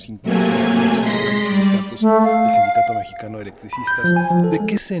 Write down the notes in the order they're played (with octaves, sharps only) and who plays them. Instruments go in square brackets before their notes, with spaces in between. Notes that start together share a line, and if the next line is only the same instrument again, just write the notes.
[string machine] C3 F#3 A3 A#3 G#5
G#3 C6 A#6 B6
G3 D5
[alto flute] A3
F5
[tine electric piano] B5
G6
F3
G#5
F3
A4
G#3